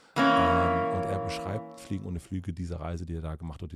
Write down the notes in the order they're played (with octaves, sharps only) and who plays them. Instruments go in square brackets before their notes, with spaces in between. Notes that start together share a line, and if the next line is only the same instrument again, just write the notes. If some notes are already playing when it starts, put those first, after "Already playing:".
[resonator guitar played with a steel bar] E3 A#3 C#4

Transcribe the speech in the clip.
Ähm, und er beschreibt Fliegen ohne Flüge, diese Reise, die er da gemacht hat, oder